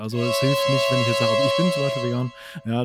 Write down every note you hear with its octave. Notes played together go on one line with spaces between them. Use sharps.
C#5 E5 C6